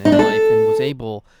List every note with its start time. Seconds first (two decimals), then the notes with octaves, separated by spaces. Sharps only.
0.05 D#4
0.12 D4
0.19 A4